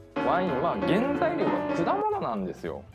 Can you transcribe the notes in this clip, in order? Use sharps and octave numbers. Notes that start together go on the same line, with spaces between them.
D#2 C#4
D#2
F3 C#4
D3
D#4
F#2 D4
C#4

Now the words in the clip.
ワインは原材料が果物なんですよ。